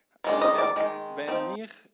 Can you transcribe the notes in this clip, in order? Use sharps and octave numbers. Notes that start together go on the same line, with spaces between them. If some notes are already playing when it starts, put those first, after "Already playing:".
D#3 G#3 D4
D#5
D5
D#3 G#3
F3 C4 D#4